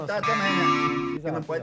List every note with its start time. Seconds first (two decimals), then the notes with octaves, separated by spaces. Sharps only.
0.23 D3
0.45 B3 C#4 F4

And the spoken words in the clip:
que tá também, né? Exato, não pode exato.